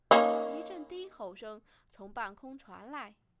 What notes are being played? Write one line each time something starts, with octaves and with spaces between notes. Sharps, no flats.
A#3 C#4 D#4